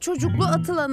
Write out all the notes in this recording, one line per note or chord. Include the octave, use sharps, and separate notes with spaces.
B2
G2
F3
A#2
E3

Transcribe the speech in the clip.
çocuklu atılan